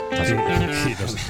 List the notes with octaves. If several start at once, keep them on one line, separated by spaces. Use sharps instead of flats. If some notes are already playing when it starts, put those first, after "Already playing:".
Already playing: A4 C5
C4
G4
A4
F3 G4
F3
D3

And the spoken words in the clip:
Sasu. Kiitos.